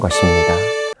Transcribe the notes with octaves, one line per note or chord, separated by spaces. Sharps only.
A4 D5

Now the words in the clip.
것입니다.